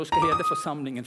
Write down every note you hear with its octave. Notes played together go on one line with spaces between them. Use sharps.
A#5
D6
D#6